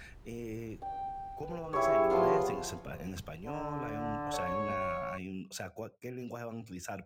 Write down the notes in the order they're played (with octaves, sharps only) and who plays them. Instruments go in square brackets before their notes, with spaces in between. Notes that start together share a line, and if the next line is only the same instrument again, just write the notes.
[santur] G5
B4
E4 G4 G#4 C#5
F3 B3 F4 C6
[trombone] D3
C#5